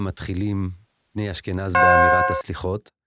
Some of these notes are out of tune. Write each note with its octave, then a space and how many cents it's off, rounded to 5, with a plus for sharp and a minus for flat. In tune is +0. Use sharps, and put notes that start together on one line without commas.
C5 +30 F#5 -30